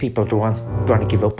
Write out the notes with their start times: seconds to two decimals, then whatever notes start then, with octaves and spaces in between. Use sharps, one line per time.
0.22 A#2
0.65 B1 G2